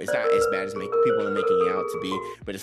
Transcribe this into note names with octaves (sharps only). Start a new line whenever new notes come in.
C5 D5
A#4
B4
G#4
A#4
C5
B4
A4
A#4
A4
G#4
G#4
F#4